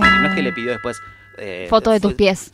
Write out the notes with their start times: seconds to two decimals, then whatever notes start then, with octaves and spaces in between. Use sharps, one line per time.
0.02 E6 G#6 B6 F7